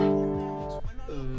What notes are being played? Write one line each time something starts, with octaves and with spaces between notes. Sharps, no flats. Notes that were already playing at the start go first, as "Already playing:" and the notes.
Already playing: D3 G3 E5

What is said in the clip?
呃，